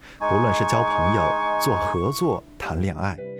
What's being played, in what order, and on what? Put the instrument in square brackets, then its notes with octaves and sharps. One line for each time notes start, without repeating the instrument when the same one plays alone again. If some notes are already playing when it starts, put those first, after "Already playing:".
[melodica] G#3 D#4 G#5 [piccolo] C#6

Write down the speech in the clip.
不论是交朋友、做合作、谈恋爱，